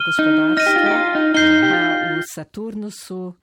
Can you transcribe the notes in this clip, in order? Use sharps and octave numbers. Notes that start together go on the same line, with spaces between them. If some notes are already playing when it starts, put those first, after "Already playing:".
Already playing: F6 D#7 G7
D#4
D#4 F6 A#6 D#7
G4
F4
G4
D#4
F4
D#4
D#4 G6 C7 G7
G4
F4